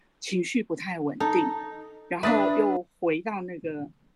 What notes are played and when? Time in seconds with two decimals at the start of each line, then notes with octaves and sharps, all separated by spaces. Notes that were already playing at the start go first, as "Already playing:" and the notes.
1.20 D#4 A4
2.23 D4 B4 E5 D#6 A6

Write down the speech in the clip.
情绪不太稳定。然后又回到那个，